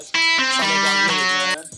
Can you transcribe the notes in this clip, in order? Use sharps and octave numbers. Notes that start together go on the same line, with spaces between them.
E4
C4
G3
F#3